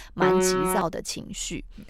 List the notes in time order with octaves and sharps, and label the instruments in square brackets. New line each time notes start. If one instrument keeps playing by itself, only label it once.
[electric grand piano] F#3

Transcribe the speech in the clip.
蛮急躁的情绪。